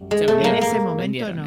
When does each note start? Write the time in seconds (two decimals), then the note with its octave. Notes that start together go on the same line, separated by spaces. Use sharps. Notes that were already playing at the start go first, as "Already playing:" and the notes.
Already playing: F#2 G3
0.11 G#3
0.28 A3
0.44 A#3
0.61 A#3